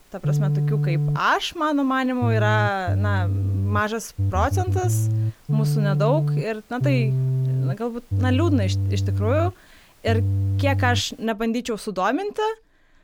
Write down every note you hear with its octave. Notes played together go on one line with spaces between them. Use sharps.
D3
A2
G2
G2
E2
G2
G2
A2
D3
C3
G2
G2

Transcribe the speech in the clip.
Ta prasme, tokių kaip aš, mano manimu, yra na, mažas procentas, mūsų nedaug ir, na tai, na, galbūt, na, liūdna iš, iš tikrųjų, ir kiek aš nebandyčiau sudominti,